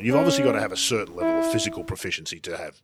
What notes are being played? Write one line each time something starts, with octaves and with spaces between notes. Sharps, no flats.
C#4
E4